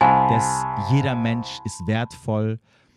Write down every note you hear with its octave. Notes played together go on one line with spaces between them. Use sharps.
C2 G#5 A5 B5 C6